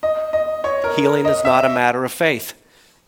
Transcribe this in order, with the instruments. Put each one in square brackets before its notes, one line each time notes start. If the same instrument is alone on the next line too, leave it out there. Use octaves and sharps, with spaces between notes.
[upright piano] D#5
D#5
C#5
A#4
D#5
E5